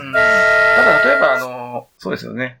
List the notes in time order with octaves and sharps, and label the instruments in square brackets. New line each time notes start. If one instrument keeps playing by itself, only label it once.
[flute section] A4 D#5 E5 F6